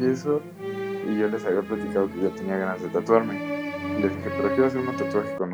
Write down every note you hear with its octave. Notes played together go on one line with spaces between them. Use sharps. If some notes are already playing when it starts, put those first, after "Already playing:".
Already playing: A2 E3 F3 F4
A2 E3 G3 G4
G#3 G#4
E2 C#3 E3 G#3 G#4
A3 A4
G#2 E3
D4 D5
F#2 C#3 E3
C#4 C#5
G2 E3 C#4 C#5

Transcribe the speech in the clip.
y eso, y yo les había platicado que yo tenía ganas de tatuarme. Les dije, pero quiero hacerme un tatuaje con